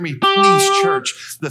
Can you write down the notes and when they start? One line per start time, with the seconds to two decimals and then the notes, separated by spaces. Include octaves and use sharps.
0.24 G4